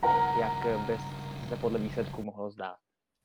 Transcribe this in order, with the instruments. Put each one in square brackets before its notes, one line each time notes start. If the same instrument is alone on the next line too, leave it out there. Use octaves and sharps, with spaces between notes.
[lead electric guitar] G2 C#3 [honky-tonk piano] A#4 F#5 A#5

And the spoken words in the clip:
jak by se podle výsledků mohlo zdát.